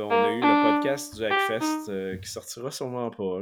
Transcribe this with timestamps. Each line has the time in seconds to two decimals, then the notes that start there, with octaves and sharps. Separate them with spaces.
0.10 A#3
0.41 D4
1.31 G4
1.61 D#4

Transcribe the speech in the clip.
On a eu le podcast du Hackfest euh, qui sortira sûrement pas.